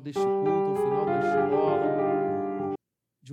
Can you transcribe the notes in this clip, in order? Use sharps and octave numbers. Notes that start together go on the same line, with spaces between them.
G3 G4
G3 G4
G3 G#4
G4
D3 F4
F4
G#4
D3 G4
G#4
G4
D3 F4
D#4
G3 G4
F4
D#4
F4
D3
D3 G4